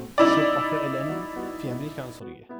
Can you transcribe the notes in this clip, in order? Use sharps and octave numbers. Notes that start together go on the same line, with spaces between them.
D#4 E4 D5